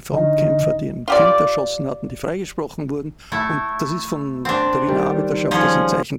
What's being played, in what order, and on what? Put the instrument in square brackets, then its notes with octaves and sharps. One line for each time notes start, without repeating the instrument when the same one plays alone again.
[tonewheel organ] D3 [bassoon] D#4
[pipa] F4 G4 D5
[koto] A3 E4
C4 D4
[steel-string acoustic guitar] D#3 G3
[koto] F3 C#4 G#4